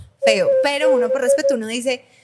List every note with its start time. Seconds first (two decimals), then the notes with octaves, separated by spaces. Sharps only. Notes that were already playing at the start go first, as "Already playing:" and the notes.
0.23 C#5
0.46 C#5
0.52 C5
0.82 C5
0.95 B4
1.09 C5
1.27 C#5
1.43 C#5